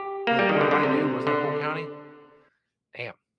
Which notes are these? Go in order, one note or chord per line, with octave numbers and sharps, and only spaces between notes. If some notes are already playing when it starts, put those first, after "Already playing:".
Already playing: G4
A#3
G3
D#3
D3
D3
C3
D3